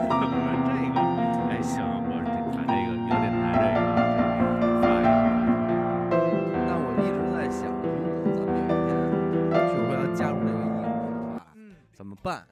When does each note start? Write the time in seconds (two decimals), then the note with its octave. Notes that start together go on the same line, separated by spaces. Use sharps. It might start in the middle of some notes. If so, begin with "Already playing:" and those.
Already playing: E2 F3 A#3 E5 G5
0.10 C3 A#5 D6
0.32 E2
0.54 C3
0.75 C3
0.96 F3 G5 A#5
1.18 A#3
1.39 E2
1.61 C3
1.83 A#3
2.04 E2
2.26 A#3
2.46 C3
2.68 A#2 G5 A#5
2.90 A#2
3.11 A#1 F5 A5
3.33 F3
3.54 A#1 E5 G5
3.75 F3 D5 F5
3.97 A#1 D5 F5
4.18 A#1 D5
4.40 A#1 C5
4.61 A#2 D5
4.82 A#1 D5 F5
5.04 A#2 E5 G5
5.25 A#1
5.47 A#1
5.69 F3
5.90 F3
6.11 E3 C5 E5
6.32 G3
6.54 E2
6.75 E2
6.97 G3 D5
7.19 E2
7.40 E2
7.62 E2
7.84 E3
8.05 E3
8.26 G3
8.48 E2
8.69 E3 D5
8.91 E2
9.12 G3
9.33 E3
9.51 E5
9.54 F3 D5 F5
9.76 A2
9.98 F3
10.19 A1
10.41 A2
10.63 A2
10.83 A#3
11.06 A#3